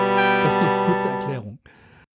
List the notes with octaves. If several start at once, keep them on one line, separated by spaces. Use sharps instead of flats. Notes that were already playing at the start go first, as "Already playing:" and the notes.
Already playing: B2 G3 B3
G5
A5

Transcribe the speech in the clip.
das nur kurze Erklärung.